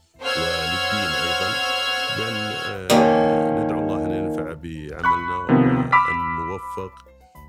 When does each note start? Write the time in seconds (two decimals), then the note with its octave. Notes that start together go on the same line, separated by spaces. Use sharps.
0.22 C5 C#5 F#5 E6 F6 G#6
2.90 D#3 F3 A#3 C#4
5.04 B5 C#6 F#6
5.49 C3 D#3 F3 B3
5.92 B5 D6 E6 F6 B6